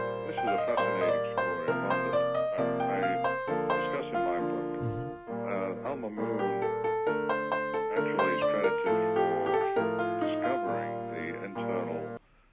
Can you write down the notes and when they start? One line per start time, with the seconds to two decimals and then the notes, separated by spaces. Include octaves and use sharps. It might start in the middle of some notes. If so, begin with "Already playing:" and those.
Already playing: A#2 G3 A#3 C5
0.37 G5
0.47 F5
0.58 D#5
0.68 D5
0.77 A#2 G3 A#3 C5
1.01 D#5
1.08 D5
1.38 C5
1.68 C3 F3 A#3 A#4
1.90 C5
2.13 D5
2.35 D#5
2.58 C3 F3 A#3 D5
2.80 G5
3.02 F5
3.24 C5
3.47 D3 F3 A#3 A4
3.70 C5
4.14 F4
4.37 D3 F3 A#3
5.27 A#2 G3 A#3
6.17 A#2 G3 A#3
6.39 G4
6.62 A4
6.84 A4
7.07 D3 A3 A#4
7.29 C5
7.52 C5
7.74 A4
7.96 D3 A3 A#4
8.19 C5
8.42 D5
8.64 A#4
8.86 A2 F3 A3 A4
9.16 G4
9.46 G4
9.53 A4
9.61 G4
9.76 A2 F3 A3 A#4
9.99 F4
10.21 D#4
10.44 F4
10.66 A#2 G3 A#3
11.55 A#2 G3 A#3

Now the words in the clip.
this is a fascinating story and one that I, I discuss in my book. hmm Uh, Al Mamun actually is credited for discovering the internal